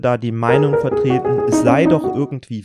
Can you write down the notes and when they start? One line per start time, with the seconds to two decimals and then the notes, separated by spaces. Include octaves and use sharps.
0.49 A#4
0.53 G#4
0.73 A#4
0.91 G#4
1.10 F#4
1.25 G#4
1.38 G#4
1.52 D#4
1.66 C#4
1.85 D#4
2.04 F#4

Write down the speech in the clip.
da die Meinung vertreten, es sei doch irgendwie